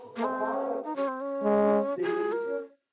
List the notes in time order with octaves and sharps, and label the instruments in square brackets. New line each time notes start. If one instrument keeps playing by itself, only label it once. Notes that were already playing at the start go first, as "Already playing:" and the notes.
[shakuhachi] A#3
C4
C#4
D#4
C#4
C4
C#4
[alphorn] G#3
[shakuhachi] G#4
A#4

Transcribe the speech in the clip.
que trabalha com prudência,